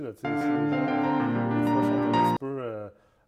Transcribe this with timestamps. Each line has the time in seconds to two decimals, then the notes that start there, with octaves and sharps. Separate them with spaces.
0.24 D3 F5
0.41 D3
0.56 D3
0.72 C4 F5
0.88 D3 G5
1.03 C4 A#5
1.20 A#2
1.36 G3
1.51 D4
1.66 G3 A#5
1.82 G3
1.98 A#2
2.14 F3 A#5